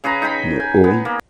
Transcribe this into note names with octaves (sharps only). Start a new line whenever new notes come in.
C#3 G#4 B4 A#5
D#4 G#4 G5 B5
G#5
B3
A#3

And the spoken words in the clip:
Но он